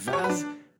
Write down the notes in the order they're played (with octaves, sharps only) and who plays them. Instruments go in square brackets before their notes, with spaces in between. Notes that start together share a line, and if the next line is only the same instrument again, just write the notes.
[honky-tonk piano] G4
C#5
F#4
B4
D4